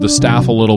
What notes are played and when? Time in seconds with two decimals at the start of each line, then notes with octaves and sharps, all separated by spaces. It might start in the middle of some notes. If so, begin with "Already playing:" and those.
Already playing: D4
0.18 C3 F#3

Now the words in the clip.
the staff a little